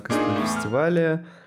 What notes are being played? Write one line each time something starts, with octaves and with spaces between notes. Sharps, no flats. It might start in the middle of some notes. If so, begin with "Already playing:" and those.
A#2 A#3 D4 D#4 G#4
E2 A2
F6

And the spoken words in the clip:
косплей-фестивале,